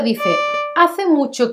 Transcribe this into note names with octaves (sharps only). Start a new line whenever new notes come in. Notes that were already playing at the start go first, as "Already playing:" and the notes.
D5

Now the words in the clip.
dice, ¿hace mucho